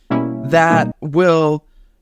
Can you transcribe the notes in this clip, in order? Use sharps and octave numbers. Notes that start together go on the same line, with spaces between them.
B2 G3 A#3 C#4 E4
B2 G3 A#3 D#4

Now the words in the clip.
that will